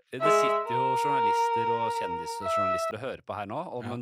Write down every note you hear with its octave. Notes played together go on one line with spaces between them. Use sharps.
G#3 E5
A#4
E5